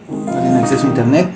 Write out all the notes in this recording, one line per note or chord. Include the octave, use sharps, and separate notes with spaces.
D#2 D#3 G#3
F1 F4
D#2 D#3 G#3 F4
D#2 D#4
D#3 G3
D#2